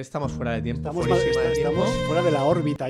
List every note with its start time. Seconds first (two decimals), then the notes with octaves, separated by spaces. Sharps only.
0.23 D#2 D#3 A#3
0.99 C2 C3 F3 A#4
1.74 C3 F3 A#3 D4 C5
2.51 C3 D#3 A#3